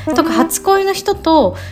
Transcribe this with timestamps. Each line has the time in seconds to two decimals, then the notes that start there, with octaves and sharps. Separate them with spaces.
0.07 D#4
0.13 B3
0.18 D4
0.24 E4